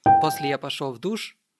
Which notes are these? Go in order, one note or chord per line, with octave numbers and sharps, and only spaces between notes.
G5